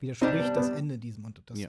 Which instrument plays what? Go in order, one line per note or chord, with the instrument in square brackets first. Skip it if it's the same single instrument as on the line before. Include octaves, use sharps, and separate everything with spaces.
[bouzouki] C3 G3 D4 [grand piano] C4 D#4
[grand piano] B3
B3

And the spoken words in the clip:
widerspricht das Ende diesem. Und das, Ja.